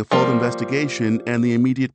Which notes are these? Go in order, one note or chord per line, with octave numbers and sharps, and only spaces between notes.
F3 G3 A#3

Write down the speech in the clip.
a full investigation and the immediate